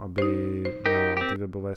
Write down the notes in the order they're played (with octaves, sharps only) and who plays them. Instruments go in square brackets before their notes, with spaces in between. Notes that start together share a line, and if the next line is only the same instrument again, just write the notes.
[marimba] D#4 C5
C5
[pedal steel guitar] D#4 G4 [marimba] A#4
[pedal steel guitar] C4 G4